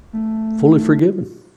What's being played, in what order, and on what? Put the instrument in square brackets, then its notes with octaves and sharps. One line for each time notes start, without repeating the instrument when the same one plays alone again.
[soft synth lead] A3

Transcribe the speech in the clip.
fully forgiven